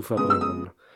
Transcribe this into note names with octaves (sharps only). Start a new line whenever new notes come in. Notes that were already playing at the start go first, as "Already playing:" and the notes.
C#3 G#3 B3 D#6
E6
D#6